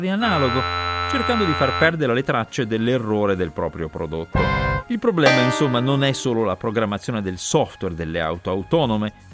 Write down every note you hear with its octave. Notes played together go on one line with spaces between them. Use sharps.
F2 E6
G1 C2 G3 B4 C5
D4 D#4 G4